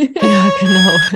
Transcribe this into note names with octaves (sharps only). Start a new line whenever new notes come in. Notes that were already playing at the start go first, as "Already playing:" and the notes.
C#5
G#6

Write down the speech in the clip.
Ja, genau.